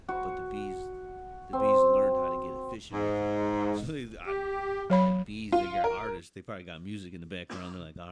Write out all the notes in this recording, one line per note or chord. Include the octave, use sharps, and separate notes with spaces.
F#4
C4
G#2
G4
F#3 C#5 B5
F4
A#4